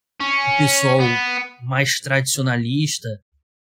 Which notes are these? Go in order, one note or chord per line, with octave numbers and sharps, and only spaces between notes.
C#4
B3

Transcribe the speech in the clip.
o pessoal mais tradicionalista